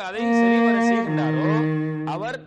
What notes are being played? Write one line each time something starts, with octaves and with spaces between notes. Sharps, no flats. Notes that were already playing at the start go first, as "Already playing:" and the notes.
A#3
D#3